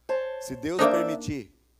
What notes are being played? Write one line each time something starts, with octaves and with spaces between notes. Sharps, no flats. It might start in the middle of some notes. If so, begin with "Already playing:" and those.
C5 C#5 A5
A#3 D4 D#4 C5 D5 E5